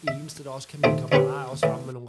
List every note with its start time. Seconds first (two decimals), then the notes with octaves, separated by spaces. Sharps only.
0.08 E5
0.84 A#1 D#2 C3 A3 C5 G5
1.12 D2 C4 C#4 G4 B4 C#6
1.63 A2 E3